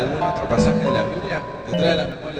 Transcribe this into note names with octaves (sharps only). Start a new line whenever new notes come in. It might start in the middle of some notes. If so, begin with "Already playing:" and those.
E5 F5 A5 C6
E3 G#3 A3 B4 D5
C#5 B5 C6
F3 C5 D#5 F#7